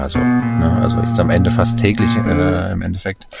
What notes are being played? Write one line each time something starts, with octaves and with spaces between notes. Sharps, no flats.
B2
A#2
A#2
D3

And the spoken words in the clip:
Also Ne? Also jetzt am Ende fast täglich äh, im Endeffekt.